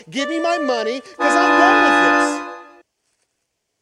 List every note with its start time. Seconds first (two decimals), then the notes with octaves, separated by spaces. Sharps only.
0.19 D5
1.20 D4 F4 B4 G#5 A5 D#6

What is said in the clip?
Give me my money because I'm done with this.